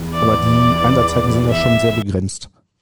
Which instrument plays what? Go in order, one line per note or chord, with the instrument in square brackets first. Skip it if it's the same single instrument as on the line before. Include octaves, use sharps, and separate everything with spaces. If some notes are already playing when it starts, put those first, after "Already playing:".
Already playing: [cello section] E2 E3
[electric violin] D5
E5